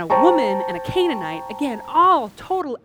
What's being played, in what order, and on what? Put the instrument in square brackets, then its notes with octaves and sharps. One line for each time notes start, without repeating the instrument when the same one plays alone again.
[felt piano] C5 G5 A5 A#5 C#6